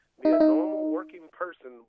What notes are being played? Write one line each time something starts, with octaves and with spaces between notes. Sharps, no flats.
D#4
E5
D#4